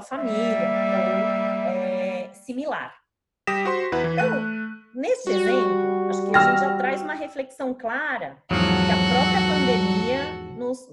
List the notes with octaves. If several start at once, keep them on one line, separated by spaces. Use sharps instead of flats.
G3 A#3 E5
G3 G4 D#6 A#6 B6 E7
F#4 C5 C6
E2 E4 B4 F#5
E3
A3 F#6 D#7
G3 F#4
G5 E6 F6 A#6
E2 G#2 F3 F#3 F#4 A4